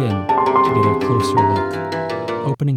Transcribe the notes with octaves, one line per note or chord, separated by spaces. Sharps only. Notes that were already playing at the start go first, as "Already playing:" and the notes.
Already playing: D3 F4 G4 G5
D4
C3 A5
C6
C3 A#5
C6
E2
E2
G2
G2
E3 A#5
F4
E3
E3
A#2
A#2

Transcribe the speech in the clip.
in to get a closer look opening